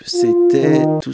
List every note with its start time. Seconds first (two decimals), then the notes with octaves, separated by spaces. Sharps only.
0.14 F4
0.61 D#3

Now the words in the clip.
c'était tout